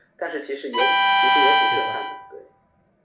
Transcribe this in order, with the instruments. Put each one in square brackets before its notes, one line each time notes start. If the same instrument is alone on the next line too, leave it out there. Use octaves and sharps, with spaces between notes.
[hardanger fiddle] G5 B5